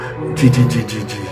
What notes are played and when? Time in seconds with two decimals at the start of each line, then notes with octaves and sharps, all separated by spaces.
0.17 D#3
0.36 D#2
0.53 D#2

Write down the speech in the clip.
de, de, de, de,